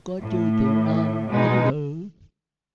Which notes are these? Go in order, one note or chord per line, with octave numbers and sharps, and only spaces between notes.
A2
B2 G#3 D#4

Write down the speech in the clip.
có chư thiện nam tín nữ